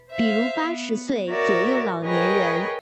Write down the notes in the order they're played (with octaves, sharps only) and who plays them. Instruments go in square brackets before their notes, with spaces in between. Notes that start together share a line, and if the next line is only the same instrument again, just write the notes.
[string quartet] C5 E5 F5
B3
F#4 A#4 C#5 D5 E5
G#4 A#4 B4 C#5 D#5 G5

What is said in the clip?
比如八十岁左右老年人。